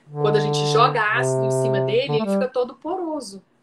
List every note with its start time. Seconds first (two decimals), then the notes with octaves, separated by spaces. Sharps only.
0.09 D3
1.09 C3
2.08 D3
2.19 A3
2.25 G3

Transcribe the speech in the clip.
quando a gente joga ácido em cima dele, ele fica todo poroso.